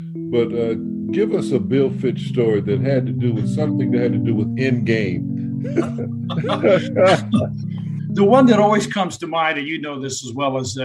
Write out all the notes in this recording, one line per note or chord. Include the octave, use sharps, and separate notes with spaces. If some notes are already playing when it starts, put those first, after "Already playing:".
Already playing: E3
E4
G#3
B3
G#3
E4
G#3
F#3
C3
D#3
C3
F#3
C3
B3
A#2
G3
D4
B3
A#2
A#3
C#3
F#3
C#4
A#3
C#3
A#3
A2
F3
D4
A#3
A2
G#3
D3
F3
D3
G#3
D3
A#3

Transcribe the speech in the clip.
but uh, give us a Bill Fitch story that had to do with something that had to do with in game. the one that always comes to mind, and you know this as well as uh,